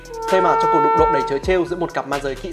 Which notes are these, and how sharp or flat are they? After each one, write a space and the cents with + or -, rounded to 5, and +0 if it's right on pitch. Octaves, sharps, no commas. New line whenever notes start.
A4 +40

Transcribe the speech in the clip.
khơi mào cho cuộc đụng độ đầy trớ trêu giữa một cặp ma giới kỵ